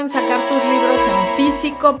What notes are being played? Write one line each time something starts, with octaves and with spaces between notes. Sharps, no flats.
A#3 C4 E4 C#5 A#5 B5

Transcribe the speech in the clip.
en sacar tus libros en físico?